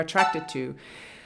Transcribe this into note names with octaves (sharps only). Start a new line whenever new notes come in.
F#5 A5 E6